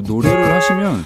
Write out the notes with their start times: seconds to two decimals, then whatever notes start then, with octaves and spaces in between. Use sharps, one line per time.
0.24 G#4 C#5